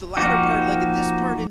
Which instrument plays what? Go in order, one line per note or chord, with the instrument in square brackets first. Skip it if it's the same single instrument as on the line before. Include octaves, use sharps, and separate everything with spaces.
[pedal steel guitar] F3 A#3 D#4 F#4 G4